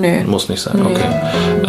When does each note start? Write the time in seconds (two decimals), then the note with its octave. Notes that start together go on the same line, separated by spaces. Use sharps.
0.77 A2 A#3
0.97 E1 A2 F3 B3
1.11 D#3 E5
1.34 A1 F2 F3 F#4 G#4 C5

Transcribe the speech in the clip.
Nee. Muss nicht sein, nee. okay. Nee.